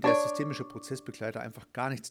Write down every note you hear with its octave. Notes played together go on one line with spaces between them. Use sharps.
D4 C#5 D5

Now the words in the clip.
der systemische Prozessbegleiter einfach gar nichts